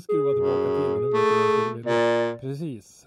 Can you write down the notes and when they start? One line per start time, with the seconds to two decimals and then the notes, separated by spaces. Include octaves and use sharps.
0.09 G#4
0.34 F#2
1.14 A3
1.86 A#2 D5